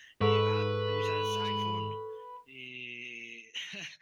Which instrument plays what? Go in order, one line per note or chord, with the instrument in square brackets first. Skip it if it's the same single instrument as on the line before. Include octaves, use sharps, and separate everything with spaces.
[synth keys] G#2 [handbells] A4 C#6 [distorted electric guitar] B4